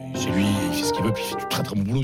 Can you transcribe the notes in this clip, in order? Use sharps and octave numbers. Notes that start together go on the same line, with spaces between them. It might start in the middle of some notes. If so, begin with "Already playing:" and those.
Already playing: C3
D2 C4
D4
C2 C4
D4
C2 D4
A#4
G3 C5
A#4
C2
G4
C3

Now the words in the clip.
Chez lui, il fait ce qu'il veut, puis il fait du très très bon boulot.